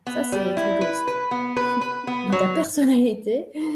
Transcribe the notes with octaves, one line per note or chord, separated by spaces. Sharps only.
B3
G3
E4
B4
B4
B3
B4
B4
B3
F#3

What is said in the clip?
Ça, c'est être égoïste. Ta personnalité